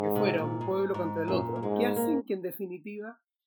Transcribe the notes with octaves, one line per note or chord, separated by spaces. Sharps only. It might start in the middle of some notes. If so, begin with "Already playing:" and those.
Already playing: G#2
C3
A#2
G#2
G#2
F#2 A#2
A#3
G#2 G#3
A#3